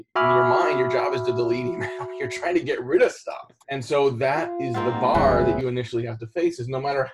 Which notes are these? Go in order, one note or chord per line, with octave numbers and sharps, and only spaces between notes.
F#4 E5 G#5 B5 D6 F6
F4
G#2 A#3 C4 F4 F#5
D1 C#2 G2 E3 G#4 C#5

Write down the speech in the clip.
in your mind your job is to delete email. You're trying to get rid of stuff. And so that is the bar that you initially have to face is no matter